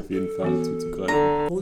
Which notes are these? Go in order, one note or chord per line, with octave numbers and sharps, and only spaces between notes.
A4
E3 B3 F#4
D3 A#5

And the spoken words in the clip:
auf jeden Fall zuzugreifen. Lohnt